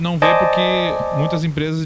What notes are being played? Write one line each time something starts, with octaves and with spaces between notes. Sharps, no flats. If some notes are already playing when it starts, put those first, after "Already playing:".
C5 D5 D#5 G#5 A5 D6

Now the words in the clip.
não vê porque muitas empresas